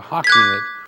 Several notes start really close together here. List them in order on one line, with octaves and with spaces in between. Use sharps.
B6 G#6 F#6 D6